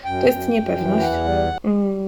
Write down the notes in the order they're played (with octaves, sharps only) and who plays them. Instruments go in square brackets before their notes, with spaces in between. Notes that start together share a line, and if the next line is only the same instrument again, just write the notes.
[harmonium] F#2 G5
F#2
F#2
E3
E2 F#5
G3